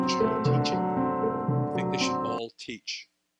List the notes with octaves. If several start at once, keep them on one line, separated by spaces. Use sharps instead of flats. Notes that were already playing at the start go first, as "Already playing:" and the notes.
Already playing: F#3 C4
A3
D3
F#3
C4
A3
D3
F#3
C4